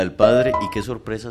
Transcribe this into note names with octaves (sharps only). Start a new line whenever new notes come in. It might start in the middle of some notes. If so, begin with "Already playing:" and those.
D#5
B5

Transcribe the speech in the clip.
del padre y qué sorpresa